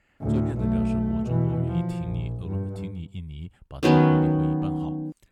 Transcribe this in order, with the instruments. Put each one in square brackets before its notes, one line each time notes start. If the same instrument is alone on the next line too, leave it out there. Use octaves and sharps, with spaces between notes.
[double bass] D2 A2
B1 A3
B2 E3
F3
A#1
G2
[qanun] D#3 F#3 B3 C#4